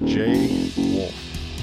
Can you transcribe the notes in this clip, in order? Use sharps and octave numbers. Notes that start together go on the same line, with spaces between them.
D#1
F#1
F1
F#1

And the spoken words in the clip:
Jay Wolf.